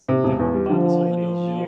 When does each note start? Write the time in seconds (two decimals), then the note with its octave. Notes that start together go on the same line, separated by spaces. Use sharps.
0.08 C3
0.24 E1
0.39 E2
0.54 G3
0.69 D3 F3